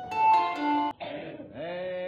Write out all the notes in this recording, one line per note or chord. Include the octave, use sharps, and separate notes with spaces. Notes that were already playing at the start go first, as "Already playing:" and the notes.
Already playing: F#5
A4
F4
D4